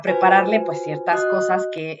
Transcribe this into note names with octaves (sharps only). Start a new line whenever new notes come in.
F4 F#4 B4 C5 G#5
F#4 D#5 D#6 F#6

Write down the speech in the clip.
prepararle pues ciertas cosas que